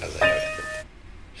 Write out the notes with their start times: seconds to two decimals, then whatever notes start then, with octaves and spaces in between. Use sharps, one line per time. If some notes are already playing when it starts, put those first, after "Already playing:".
0.21 D#5 A6 D#7 F7